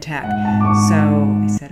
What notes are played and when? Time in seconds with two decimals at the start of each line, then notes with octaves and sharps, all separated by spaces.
0.23 G#2 F#5
0.45 G#1 A5
0.61 D6
0.64 G#2 C#6